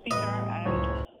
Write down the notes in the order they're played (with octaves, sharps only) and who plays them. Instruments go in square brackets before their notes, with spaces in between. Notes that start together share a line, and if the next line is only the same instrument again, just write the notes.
[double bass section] E2 A2 G3 [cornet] B4 [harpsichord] D#5
[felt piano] F#1 [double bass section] C#2 F#3 [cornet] C#5